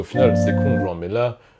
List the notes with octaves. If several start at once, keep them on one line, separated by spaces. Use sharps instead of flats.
G2 F3 A#3 D5
C5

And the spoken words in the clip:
Au final, c'est con, genre, mais là,